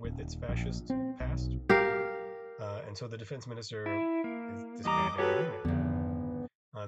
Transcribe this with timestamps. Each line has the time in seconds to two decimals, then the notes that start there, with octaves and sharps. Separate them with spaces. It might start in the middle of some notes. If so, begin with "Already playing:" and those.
0.04 D#1
0.49 A#1
0.90 C4
1.20 B1
1.69 G4 A#4 F5
3.86 E4
4.24 A#3
4.85 E2 G3 D#5 A#5 D6
5.18 F#4 G4 A4 B4 C#5
5.65 G#1 F2 D3 B3